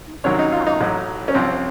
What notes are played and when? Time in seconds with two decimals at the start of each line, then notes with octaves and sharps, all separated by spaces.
0.24 C2 C3 D#3 F#3 C#5
0.39 D#4
0.52 F4
0.67 D#4
0.80 A1 A2 F#3
1.28 C#4
1.34 C2 C3 F3 C4